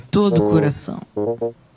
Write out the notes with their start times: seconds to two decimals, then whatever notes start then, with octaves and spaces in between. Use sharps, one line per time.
0.31 A#2
0.39 G#2
1.16 G#2
1.26 A#2
1.41 A#2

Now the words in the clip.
todo o coração.